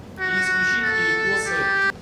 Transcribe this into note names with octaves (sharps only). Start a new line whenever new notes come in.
F#4
A4
G4